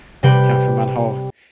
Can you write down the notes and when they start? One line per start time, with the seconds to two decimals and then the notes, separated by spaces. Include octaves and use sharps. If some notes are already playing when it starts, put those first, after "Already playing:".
0.23 C3 G3 B4 G5 B5